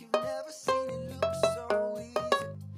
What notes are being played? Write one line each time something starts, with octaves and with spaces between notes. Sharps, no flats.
D#5
C5
E5
E5
G#3
D#5
C#5